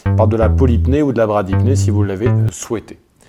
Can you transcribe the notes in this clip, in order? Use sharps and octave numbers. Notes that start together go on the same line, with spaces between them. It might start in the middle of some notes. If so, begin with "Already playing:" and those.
G2
E2
G2
A2